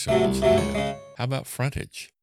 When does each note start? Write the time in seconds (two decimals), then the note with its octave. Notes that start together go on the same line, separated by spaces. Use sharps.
0.08 C3 F#3 A3
0.25 C2
0.42 C3 F#3 A3
0.58 C#2 C#5
0.75 C#3 G#3